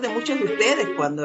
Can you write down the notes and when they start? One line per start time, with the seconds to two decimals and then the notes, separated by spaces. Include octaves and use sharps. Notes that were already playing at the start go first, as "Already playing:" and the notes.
0.09 D#4
0.28 D4
0.43 G#4
0.47 C#4 A4
0.57 G#4
0.77 G#4
0.87 F#4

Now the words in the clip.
de muchos de ustedes cuando